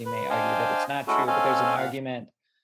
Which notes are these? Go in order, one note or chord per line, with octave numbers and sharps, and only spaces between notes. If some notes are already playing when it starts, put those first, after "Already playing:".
B4
D4 C5 D#5 F5 G5 G#5
G#3 A3 C#4 E4 F#4 A4
C4 C#4 A4 D#5 F5 G#5
A#2 F5 F#5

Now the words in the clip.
You may argue that it's not true, but there's an argument